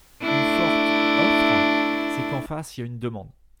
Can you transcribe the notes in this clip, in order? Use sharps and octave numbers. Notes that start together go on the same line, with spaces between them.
A3 D4 E4